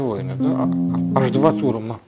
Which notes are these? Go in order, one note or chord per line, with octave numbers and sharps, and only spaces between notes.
C3
C4
F3
A#2
G#3
D#4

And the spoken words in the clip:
войны, да, а, а, аж два тура,